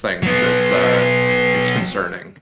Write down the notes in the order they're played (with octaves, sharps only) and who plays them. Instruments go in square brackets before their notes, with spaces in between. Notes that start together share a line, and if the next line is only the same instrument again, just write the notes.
[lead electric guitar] F#3 B3